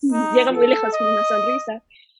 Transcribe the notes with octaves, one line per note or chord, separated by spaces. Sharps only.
D#4
A4
D#5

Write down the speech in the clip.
llega muy lejos con una sonrisa.